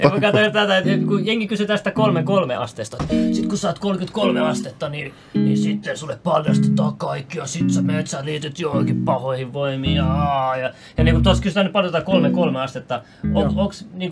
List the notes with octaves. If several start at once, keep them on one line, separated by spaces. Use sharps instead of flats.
D#3 G#3 B3 D#4 F#4
C#3 E3 B3
F#3 A#3 D#4 A#4 D#5
G#3 B3 F#4
C#3 G#3 D#4 G#4
C#3 E3 G#3
B2 F#3 C#4
B2 F#3 A#3 D#4
E2 C#3 E3 G#3 D#4
C#2 B2 A#3
F#3 B3 E4 B4
D#2 D#3 G#3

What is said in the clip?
Ja mä katsoin tätä, että kun jengi kysyi tästä kolme kolme asteesta. Sitten kun sä oot 33 astetta, niin, niin sitten sulle paljastetaan kaikki ja sit sä menet, sä liityt johonkin pahoihin voimiin ja, aa, ja, ja niin kuin tuossa kysytään nyt paljon tätä kolme kolme astetta. On, onks, niin